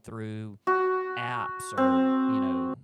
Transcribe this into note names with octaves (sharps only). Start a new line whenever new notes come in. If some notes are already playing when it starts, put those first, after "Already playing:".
F#4
C4